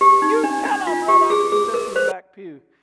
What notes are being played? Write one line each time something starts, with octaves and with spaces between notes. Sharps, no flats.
G4
D#4
D4
D4
F4
G4
G#4
G#4
A#4
C5